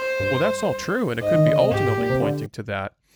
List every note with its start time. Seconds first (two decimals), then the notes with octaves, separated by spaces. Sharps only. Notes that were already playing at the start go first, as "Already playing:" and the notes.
Already playing: C5
0.20 G2
1.21 G#2 D#5
1.34 D#3
1.47 D3
1.59 C3
1.72 G#2 G4
1.85 G#2
1.97 A#2
2.10 C3
2.22 D3